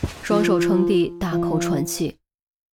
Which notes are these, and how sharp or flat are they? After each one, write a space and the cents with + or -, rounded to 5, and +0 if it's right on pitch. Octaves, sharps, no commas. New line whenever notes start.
F3 -20
F3 -30